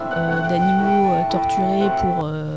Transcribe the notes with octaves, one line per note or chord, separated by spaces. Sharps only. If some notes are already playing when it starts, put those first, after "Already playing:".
Already playing: A3 C4 D4 E4 E5 B5
F#5
A3 D4 F#5
G5
F#5
A3 E4 G5
A5
A3 E4 G5
F#3 A3 C4 F#5
E5